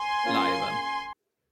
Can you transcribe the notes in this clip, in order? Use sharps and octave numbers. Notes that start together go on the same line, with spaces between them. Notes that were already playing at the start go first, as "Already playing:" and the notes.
Already playing: G#5 C6
A#3 C#4 F4 G#4